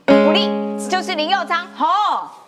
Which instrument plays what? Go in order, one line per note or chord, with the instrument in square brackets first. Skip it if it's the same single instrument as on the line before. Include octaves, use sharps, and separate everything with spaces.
[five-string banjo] G#3 C#4